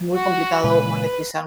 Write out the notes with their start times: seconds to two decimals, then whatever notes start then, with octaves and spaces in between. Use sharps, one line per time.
0.14 F#4
0.64 A#2 C#3 G#3 B4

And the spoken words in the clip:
muy complicado monetizar